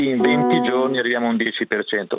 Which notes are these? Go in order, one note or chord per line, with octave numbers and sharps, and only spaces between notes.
B3 F#4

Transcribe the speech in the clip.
In 20 giorni arriviamo a un 10%.